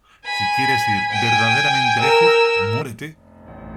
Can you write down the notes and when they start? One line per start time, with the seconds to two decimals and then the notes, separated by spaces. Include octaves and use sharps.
0.24 G#5 B5
1.11 G5 G#5
1.99 A#4 E6